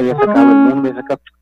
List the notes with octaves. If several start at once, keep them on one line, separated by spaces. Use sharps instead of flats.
D3
G#4
G#3
C#4